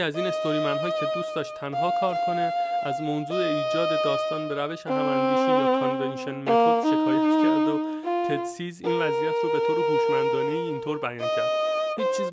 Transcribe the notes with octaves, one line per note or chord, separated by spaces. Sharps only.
D#5
F5
F5
D#5
C4
A#3
D#4
F4
A#4
D#5
C5